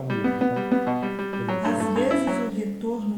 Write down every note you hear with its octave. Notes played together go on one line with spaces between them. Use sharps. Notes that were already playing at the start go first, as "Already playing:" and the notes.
G3
B3
B3
G3
B3
B2
G3
G3
G3
F#3
G2
A3
G2
E4
F#3